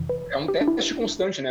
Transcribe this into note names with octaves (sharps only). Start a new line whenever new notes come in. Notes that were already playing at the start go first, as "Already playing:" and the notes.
Already playing: F2 C3 E3
B4
G4
D4
E4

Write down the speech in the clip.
é um teste constante, né?